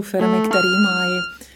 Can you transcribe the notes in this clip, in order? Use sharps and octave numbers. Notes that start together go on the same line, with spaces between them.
A3
F6